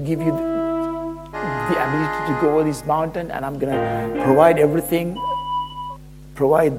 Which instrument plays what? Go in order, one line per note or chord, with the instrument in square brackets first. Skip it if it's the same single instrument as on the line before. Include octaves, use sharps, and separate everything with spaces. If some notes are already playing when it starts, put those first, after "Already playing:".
[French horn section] E4
[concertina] D4 F4 G#4 D#5
[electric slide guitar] A2 F4 A#4 D#5 F5 G5
D4 C5 F5 G#5
[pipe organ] B5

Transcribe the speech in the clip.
give you the, the ability to go over this mountain, and I'm going to provide everything, provide